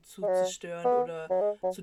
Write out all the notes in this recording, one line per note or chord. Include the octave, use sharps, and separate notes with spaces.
G#3
F#3
B3
F#3
G#3
F#3